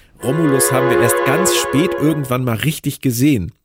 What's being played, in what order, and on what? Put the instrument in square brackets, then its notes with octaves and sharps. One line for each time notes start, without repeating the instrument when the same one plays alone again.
[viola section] F4 G#4 B4 C#5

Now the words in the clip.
Romulus haben wir erst ganz spät irgendwann mal richtig gesehen.